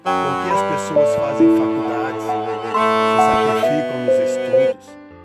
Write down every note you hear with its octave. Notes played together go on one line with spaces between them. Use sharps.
F#2 F#3 G5
G2 G3 B5
A2 A3 D5
E4
F#5
F#5
A2 A3 C6
F#5
B2 B3 E5
C5
C5